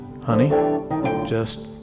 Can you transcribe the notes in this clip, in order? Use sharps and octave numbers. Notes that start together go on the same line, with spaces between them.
D3 F3
E3 D4 A4 C#5 D5 G5
D#3
F#2 A2 D3 F4 G4 G5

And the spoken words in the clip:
Honey, just